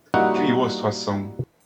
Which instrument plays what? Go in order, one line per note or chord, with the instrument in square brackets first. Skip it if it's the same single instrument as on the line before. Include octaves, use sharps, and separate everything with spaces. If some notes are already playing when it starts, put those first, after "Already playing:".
[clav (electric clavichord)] G3 A#3 D#4 E4 F#4 F#5